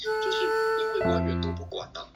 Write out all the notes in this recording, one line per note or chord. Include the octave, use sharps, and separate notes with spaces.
A4 F#6
F2 E5